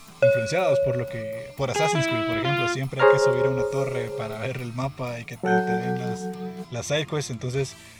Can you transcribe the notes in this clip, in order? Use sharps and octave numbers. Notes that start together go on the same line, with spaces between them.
C#5
G#4
E4
F4
G#4 C5 C#5 A#5 F6
F#3 A4 F#5 G6